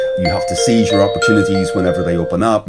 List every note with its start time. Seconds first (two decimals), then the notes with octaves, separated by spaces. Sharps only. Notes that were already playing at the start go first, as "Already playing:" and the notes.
Already playing: C5
0.25 F5
0.58 A#4
0.90 D5 F5
1.22 A#4 F6
1.55 F5
1.87 C5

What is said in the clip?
You have to seize your opportunities whenever they open up.